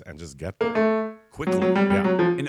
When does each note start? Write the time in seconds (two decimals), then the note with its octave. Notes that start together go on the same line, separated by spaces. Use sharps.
0.61 A#3
0.75 A3
1.47 F#3
1.62 F#3
1.76 G3
1.90 G3
2.04 F#3
2.19 F3